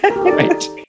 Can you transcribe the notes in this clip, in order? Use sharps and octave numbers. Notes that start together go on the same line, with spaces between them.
A#4
G4
A4
D5
D#4